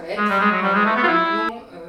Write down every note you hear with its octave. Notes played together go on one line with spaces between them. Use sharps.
G#3
G3
G#3
F#3
G3
G#3
A3
B3
F4
E4